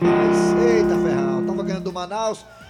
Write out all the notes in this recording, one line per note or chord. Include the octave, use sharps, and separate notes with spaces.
F3 G#3